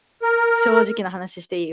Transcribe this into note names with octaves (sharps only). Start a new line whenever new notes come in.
A#4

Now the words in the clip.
正直な話していい？